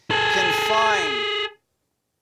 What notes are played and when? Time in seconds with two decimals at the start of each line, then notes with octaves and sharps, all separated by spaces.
0.11 G#4 A4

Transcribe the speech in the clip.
can find